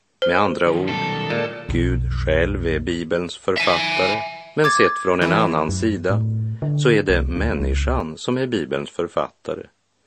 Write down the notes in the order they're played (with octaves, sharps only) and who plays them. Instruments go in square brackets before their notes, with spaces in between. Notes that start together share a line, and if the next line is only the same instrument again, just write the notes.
[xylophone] C5
[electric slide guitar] D#3 F3
[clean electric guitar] F#2 B2 [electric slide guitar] D#3 G3 G4 [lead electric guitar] A4
[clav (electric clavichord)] A#2 [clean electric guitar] G#3
[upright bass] B1 F2
[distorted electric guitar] E5 G#5
[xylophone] D6 G#6 A6
[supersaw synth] E3
[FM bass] F#2
A2
D3
C2
D2
C#2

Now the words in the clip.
Med andra ord, Gud själv är Bibelns författare, men sett från en annan sida så är det människan som är Bibelns författare.